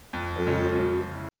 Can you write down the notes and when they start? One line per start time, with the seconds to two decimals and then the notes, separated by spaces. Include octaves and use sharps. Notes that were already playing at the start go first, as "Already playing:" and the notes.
0.13 F2
0.47 C#3 F3 G#3 C#4
0.80 C#3
1.14 E4